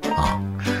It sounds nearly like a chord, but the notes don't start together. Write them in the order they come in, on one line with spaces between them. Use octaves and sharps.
D#5 C5 A#5